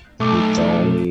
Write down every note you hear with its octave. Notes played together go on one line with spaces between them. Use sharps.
B1 A3 D6